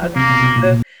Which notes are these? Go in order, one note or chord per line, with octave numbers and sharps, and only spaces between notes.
C3 A#3
B2
B2
A#2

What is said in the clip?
Allerwichtigste.